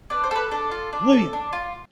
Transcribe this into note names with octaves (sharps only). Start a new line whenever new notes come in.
D4 B4
C5
A4 B4
D4 A4
F4
D4
A4
D4
F4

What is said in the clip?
Muy bien.